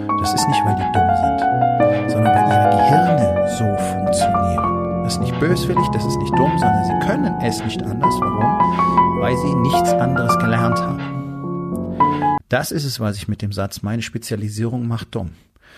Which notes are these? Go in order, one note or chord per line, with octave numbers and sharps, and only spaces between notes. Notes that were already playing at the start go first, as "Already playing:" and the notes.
Already playing: G#2 C#4
G#3 C#6
F#5
G#3 A5
G#5
B1 F#5
G#5
A3 F#5
F5
C#4 F5
F#5
B2
F5
G#2 D5
G#2
F#5
G#3 G#5
F#5
B3 F5
G#5
F#2 F#5
D5
F#1 D5
D5
F#1
F#2
F1 D5
F5
F1 D6
D6
F3 C#6
F3
B2
C#2
G#3 B5
C#2
F2 A5
F#1 F#5
D3 G#5
F#1
A2
B1
B1 B5
D6
G#3
G#5
F2 B5
C#6
F1
B5
B3
F2
F3 F5
D5
F#1
F6
F2 D6
F6
F3 D6
C#6
C#3
C#3
F3
F#1
D3 B5
G#5